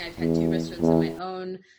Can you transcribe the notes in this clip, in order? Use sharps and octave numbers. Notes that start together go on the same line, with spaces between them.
E2
E2